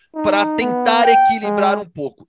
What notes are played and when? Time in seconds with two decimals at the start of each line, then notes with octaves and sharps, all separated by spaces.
0.15 D#4
0.61 B3
1.04 G5
1.43 G#3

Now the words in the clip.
para tentar equilibrar um pouco.